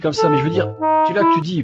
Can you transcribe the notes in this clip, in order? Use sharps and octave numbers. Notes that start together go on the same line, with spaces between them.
A4
G#2
D#4
E4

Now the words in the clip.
comme ça mais je veux dire tu là que tu dis